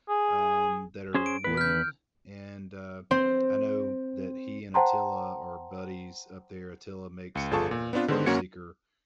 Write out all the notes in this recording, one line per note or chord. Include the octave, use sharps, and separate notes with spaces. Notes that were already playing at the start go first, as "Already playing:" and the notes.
G#4
C#4 G#4 C5
D7
E2 B4
F6 G6
C4 C5
C5 F#5 G5 A5 A#5 C6
C#2 C#7
G1 F4 G#4 A4 A5 C#6
A#2
B3 C4 D4 F4 B4
D3 D#3 G#3 B3 C5
F#2 A#3 C#4 F#4 G#6 C#7